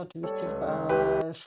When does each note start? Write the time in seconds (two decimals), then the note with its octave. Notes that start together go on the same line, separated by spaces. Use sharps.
0.23 G3 A4 C#5
0.45 C#2
0.68 C#2
0.89 C#2 G4 B4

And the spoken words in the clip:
oczywiście w, w